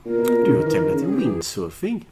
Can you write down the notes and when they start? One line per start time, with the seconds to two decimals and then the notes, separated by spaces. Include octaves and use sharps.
0.05 A#2 A#4
0.18 B2
0.30 A#2
0.42 C#3
0.54 D#3
0.66 E3
0.77 D#3
0.90 C#3
1.02 C#3 G#4
1.13 E3 G4
1.25 G#4